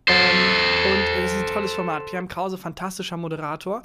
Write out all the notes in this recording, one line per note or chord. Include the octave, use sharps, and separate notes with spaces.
A4 C5